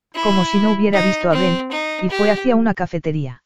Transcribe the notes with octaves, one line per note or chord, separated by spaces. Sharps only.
E4
D#4
C4
D#4
G4